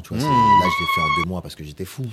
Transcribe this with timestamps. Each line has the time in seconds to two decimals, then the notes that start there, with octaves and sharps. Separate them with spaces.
0.25 B5
0.65 C#6